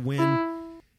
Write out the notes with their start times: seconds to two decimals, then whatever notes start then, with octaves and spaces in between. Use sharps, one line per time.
0.19 E4